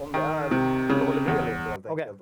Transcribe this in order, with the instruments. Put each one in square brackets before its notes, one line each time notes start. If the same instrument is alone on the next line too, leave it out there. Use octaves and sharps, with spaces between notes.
[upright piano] D#3
C3
C#3
E2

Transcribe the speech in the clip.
Om, det är, om du håller med eller inte helt enkelt.